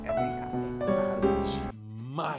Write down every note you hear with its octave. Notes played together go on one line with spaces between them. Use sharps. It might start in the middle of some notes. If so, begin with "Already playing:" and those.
Already playing: D2
E5
B2 F#5
B2
D5
G3 C#5
C#2 G4